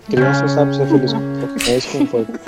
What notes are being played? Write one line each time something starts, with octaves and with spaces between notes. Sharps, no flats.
C#3 C#4 G5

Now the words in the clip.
Criança sabe ser feliz com chocolate.